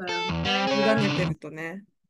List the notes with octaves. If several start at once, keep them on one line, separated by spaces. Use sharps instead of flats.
A4
E2
G3
G#4 C#5
C#3 D4
D2 E3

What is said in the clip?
そうだよ委ねね。てるとね。